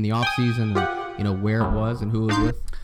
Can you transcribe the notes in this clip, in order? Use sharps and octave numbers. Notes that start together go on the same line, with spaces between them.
G5 G#5 D#6
F4 G4 F#5
F#2 A2
D4 D#4 F5 C6 G6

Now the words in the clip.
the off season, and you know where it was and who it was with?